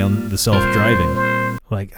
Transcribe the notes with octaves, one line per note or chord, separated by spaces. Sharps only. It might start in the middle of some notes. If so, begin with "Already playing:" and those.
Already playing: G2 G3 A#3 F4
A#2 G3 C4 F4 A#4 C5
C5